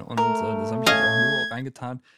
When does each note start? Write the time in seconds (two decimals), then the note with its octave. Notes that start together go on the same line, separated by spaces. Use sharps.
0.17 A3 A#4
0.86 C#4 D#5 F5 G#5 G#6